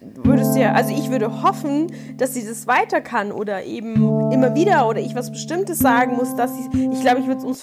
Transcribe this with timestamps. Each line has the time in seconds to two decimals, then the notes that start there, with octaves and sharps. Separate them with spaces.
0.25 D3 A3 C4
3.96 D3 A3
5.81 C4
6.74 C4